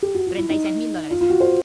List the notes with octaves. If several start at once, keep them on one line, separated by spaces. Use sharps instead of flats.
G4
F#4
F4
E4
D#4
F4
F4
F#4
C5